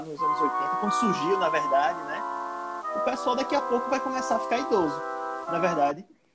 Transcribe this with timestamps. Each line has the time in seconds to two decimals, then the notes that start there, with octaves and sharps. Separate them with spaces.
0.17 B3 D#4 F#4 C6
0.51 C#6
0.84 D6
1.17 C6
1.49 A3 C#4 F4
2.15 B5
2.80 B3 E4 G4 D#5
3.14 D5
3.46 C5
4.12 C4 E4 G4
4.78 B4
5.43 G#3 C#4 F4 E5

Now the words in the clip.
nos anos 80, quando surgiu, na verdade, né? O pessoal daqui a pouco vai começar a ficar idoso na verdade.